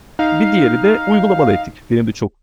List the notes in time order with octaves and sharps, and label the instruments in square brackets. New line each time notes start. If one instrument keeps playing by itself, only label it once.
[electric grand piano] D#4 [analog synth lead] F5